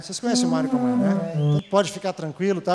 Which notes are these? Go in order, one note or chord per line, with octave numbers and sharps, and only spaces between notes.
B3
C4
C4
B3
G3
E3
D3